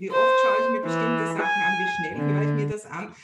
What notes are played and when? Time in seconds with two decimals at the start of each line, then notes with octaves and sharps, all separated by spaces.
0.11 C5
0.86 E3
1.42 G#5
2.16 D3